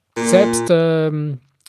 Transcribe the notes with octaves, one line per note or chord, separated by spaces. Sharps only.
A#2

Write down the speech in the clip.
selbst ähm,